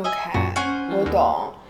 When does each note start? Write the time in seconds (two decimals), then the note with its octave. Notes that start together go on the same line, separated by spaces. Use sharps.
0.04 D#5 E5 G#5
0.34 F#2 A#2 F#4
0.56 C#4 C5 F#5 G#5 C#6
1.06 D#2